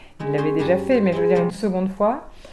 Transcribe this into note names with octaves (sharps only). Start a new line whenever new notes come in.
C#3 G#3 E4
C#4 G#4 C5 C6
G2 F#3 G3 F#4 G#5 A5
C4 C5
G#3 E4
C3 G3 G#3 C4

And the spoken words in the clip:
il l'avait déjà fait, mais je veux dire une seconde fois.